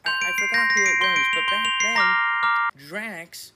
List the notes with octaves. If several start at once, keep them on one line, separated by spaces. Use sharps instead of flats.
C6 G6 F7
D7
C7
C6 G6 A#6
A#6
C7
D7
C6 G6 G7
D7
F7
C6 G6 G7
F7
C7
A#5 D6 F6 A#6
A#5 D6 F6